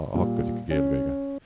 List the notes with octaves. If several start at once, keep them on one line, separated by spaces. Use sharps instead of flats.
A#2 G3
C#4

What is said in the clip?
hakkas ikkagi eelkõige.